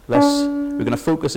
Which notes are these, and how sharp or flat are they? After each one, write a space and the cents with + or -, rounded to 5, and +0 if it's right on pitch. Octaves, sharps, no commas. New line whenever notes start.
D4 -45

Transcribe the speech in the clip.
Let's, we're going to focus